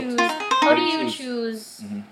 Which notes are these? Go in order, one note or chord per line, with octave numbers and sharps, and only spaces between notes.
F4
D#4
G#4
C5
D#4